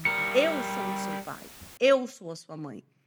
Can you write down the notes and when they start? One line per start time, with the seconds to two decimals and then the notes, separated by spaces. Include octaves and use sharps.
0.05 G3 A#4 C#7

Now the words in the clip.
Eu sou o seu pai. Eu sou a sua mãe.